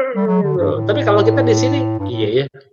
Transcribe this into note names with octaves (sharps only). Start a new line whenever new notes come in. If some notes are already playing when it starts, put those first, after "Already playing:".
G3
F#3
D3
G2
A2
G2
A2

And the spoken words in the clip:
Wah. tapi kalau kita di sini iya ya.